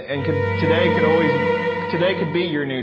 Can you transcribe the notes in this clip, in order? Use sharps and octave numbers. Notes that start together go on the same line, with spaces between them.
G2 F3 A3 A#4 B4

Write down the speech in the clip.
and could, today could always today could be your new